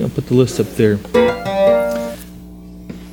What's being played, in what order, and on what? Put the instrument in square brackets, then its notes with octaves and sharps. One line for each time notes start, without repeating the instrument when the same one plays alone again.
[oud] F2 A#3 B4
F5
G3
A#3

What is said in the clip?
I'll put the list up there.